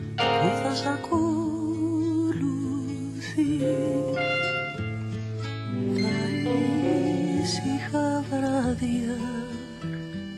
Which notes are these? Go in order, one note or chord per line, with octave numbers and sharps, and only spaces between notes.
C4 G#4 A#4 D5 F5 F#5
C3 F3 G#3
F5
B2 G3
C7
A#3 B3 F#5 G#5
F3 F#3